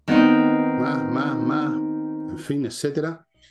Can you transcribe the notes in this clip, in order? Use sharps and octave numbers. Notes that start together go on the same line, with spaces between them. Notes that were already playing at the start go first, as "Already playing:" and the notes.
D#3 B3 C4 D#4